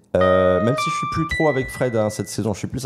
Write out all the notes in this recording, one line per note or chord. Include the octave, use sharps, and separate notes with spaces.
D#5
D6
B6